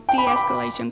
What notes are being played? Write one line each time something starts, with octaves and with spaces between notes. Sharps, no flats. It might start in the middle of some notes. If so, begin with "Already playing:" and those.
G5
B5
D6
B5